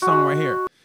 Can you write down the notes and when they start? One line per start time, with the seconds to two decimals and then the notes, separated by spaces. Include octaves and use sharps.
0.02 F#4
0.07 G#3
0.12 F#4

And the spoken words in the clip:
song right here?